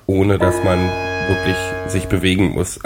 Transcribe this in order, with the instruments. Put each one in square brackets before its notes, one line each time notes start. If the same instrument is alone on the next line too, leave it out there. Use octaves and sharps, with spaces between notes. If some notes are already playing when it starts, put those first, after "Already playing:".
[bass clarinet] F#2 [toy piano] F4 D#5 [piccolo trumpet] G#5